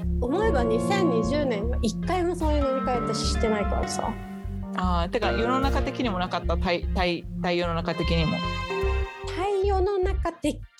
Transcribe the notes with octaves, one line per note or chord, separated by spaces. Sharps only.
A#2 E3 F3 F4 C#5
A#3 C4
F#2 D3 G3 A3
A3 F4 E5
D2 F#4 F#6
A#2 F5
C5 C6
G4 A#5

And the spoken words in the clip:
思えば2020年は一回もそういう飲み会私してないからさ。あーてか世の中的にもなかった？対対対世の中的にも。対世の中的